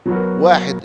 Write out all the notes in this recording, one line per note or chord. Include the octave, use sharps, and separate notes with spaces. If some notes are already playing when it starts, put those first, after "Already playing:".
F#3 B3 F#4 A#4